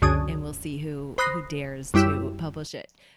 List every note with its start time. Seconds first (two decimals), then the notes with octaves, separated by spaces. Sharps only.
0.02 C#2 F#2 D3 D#6 G#6
1.18 C5 B5 D#6 F#6 A#6 C7
1.94 F#2 G3 E4 G4 E7